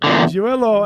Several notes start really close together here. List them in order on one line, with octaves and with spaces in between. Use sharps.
D3 A#2 E2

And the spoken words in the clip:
Fingiu é, lo...